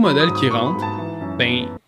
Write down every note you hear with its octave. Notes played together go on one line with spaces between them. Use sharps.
F#3 B5
D#6
G#2
D#6
B3 C#6
B5
G#2
A5
E3
F#2
B3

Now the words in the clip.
modèle qui rentre. Ben,